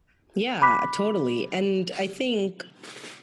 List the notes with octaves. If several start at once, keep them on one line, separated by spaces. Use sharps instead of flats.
B5 D6 F#6 B6